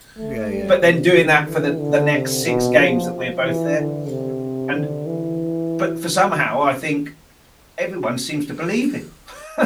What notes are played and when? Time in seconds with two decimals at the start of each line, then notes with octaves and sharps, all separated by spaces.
0.17 A3
0.50 G3
0.82 C3
1.15 D3
1.48 E3
1.80 D3
2.13 C3
2.46 B2
2.78 F3
3.44 E3
3.76 D3
4.09 C3
4.74 D3
5.07 E3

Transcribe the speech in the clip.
Yeah, yeah. But then doing that for the, the next six games that we're both there. And, but for somehow, I think everyone seems to believe him.